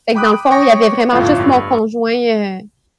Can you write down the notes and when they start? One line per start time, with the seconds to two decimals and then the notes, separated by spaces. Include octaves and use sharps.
0.15 G5 B5 D6 D#6 F#6
0.50 C#5 G5 C#6 A#6
1.12 G1 F2 A2 F4 F5
1.40 G2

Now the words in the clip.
Fait que dans le fond, il y avait vraiment juste mon conjoint euh,